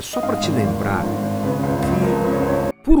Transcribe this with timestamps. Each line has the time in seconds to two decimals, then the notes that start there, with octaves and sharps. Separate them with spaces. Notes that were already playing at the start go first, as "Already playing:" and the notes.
0.13 D#5
0.23 G#2 F5
0.43 G#1
0.63 G#1
0.83 F3
1.03 G#2
1.23 G#1
1.43 C#3 B4
1.63 C#2
1.83 C#2
2.02 F3 A#4
2.17 B4
2.23 C#3
2.32 C#5
2.42 C#2
2.48 C#5